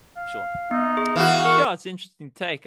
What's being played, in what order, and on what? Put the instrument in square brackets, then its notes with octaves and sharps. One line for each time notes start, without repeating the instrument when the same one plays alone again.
[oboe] F5
[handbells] B3 [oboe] D#4
[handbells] G#4
[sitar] E3 F#4 [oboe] F5
[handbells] A#4 F6 [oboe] C#6